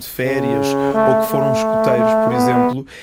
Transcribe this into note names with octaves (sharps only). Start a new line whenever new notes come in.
C#3
A3
A3
A3
B3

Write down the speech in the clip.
de férias ou que foram escuteiros, por exemplo,